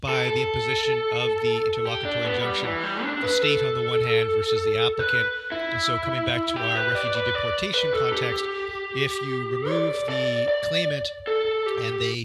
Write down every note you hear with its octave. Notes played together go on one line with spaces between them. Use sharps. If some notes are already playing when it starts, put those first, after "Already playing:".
A4
A4
G4
D4
B3
G3
E3
G3
D4
B4
A4
B4
E4
G4
B4
D5
B4
D5
B4
A4
G4
D5
D5
D5
A4
G4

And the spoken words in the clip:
by the imposition of the interlocutory injunction the state on the one hand versus the applicant. And so, coming back to our refugee deportation context, if you remove the claimant and they